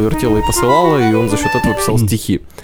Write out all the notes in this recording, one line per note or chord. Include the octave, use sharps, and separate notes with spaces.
D#4
A#5
F4
B5
F#4
F#5
B4
D4
A5
D5
G4